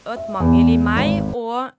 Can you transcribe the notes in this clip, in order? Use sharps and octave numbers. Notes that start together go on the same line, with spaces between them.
E5
E2
G#1